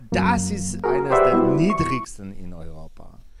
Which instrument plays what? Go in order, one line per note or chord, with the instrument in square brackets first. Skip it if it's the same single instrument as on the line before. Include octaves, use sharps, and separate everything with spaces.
[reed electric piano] F#2 A#3
F#4 G#4 A#4
G4 B4 C5 D5 E5 F#5
G3 B3 E4 F#4
C#6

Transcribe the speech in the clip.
Das ist eines der niedrigsten in Europa.